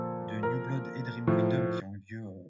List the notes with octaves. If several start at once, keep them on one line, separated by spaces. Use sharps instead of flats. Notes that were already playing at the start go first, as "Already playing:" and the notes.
Already playing: A#2 F3 A4
A#4
A2 F3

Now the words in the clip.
de New Blood et Dream Kingdom qui ont eu lieu